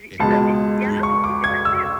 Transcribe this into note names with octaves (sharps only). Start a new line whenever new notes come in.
C#2 B2 G#3 A5
C#6
D6
G#6
E6